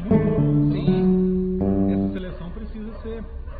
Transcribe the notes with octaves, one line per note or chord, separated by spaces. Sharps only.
D#3 F3 G#3 A3
D3
F#3
G2